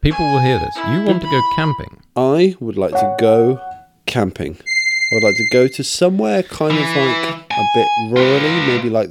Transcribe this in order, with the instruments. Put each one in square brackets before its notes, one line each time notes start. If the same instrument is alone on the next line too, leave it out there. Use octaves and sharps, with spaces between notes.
[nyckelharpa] G#5
E4
B5
[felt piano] C#5 F#5
[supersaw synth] C7
[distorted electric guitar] E3
G#5
F4 B4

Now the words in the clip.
People will hear this. You want to go camping? I would like to go camping. I would like to go to somewhere kind of like a bit rurally, maybe like